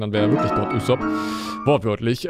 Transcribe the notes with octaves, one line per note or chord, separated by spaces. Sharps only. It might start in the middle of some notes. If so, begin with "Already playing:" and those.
F3 A3 A#3 D#4 E4
D#5 F5 A5 B5 D#6 E6
C#4 F#4
G1 C#7
A3 D#4 C#6 E6 F6
C#6 D6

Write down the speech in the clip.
Dann wäre er wirklich Gott Usopp. Wortwörtlich.